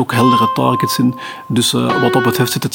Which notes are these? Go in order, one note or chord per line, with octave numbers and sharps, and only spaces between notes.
C5
F#4